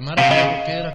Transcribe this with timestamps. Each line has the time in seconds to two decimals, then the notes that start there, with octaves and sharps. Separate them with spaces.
0.18 C3 F5
0.31 C#3 D#5